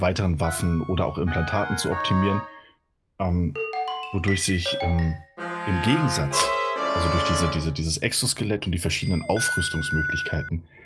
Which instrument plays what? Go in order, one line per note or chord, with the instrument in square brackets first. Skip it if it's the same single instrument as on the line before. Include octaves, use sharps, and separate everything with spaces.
[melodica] F4 E5 F#5
C#6
D#5 F#5 G#5
A#4 F#5 G#5 C6
D#4 C#5 A#5
[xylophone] A4
F#5
C6
E7
B6
B6
C#5
G5
A#6
[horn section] F3 G#3
G#4 A#4 C5 C#5 E5
F3 G#3 A3 C#4 E4 D5
[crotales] C7
F#6